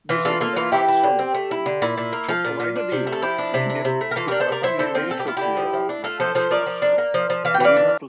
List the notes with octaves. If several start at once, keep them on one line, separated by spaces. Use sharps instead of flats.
E3 F4
D4 F4 A4
A#3 F4 A4
E3 F4
E3 E4 G4
E4
D3
C4
A3
E4
D3
A#2 E4
A#2
A#3
F3 F4
A#2
A#2
D4
C3
A3
A4
F3 E4 G4
D4
C3
D4
C3
A3
A#4
E3 F4 A4
D4 G4 A#4
A4 C5
C3 A#4 D5
E4 C5 E5
D3 A4 C5
C4 F4
A3 A4
G4
E4 F4
D3 E4 G4
F3
F3
D4
A3 F4 A4
F3 A4 C5
F3 A4 C5
F3 A#4 D5
F3
D4
A#3
F3
F3
E3 F5
G5
E3 D5 F5
D4